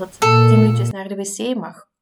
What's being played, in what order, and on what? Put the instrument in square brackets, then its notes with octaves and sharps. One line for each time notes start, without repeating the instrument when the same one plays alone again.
[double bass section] A#2 [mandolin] A4